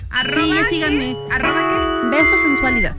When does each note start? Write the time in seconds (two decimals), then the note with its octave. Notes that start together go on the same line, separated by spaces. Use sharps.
0.16 C#3 F#7
1.43 E4 F#4 G#4
2.17 C7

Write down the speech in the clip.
¿Arroba Sí, qué? síganme. ¿Arroba qué? Besosensualidad.